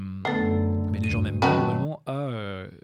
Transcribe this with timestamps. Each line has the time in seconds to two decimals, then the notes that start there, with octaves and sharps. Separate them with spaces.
0.25 F#2 D3 A3 B3 A4 A6
1.04 D2 G2 D#7
1.42 D#3 F#3 C#4 F#4 B4 G5 A5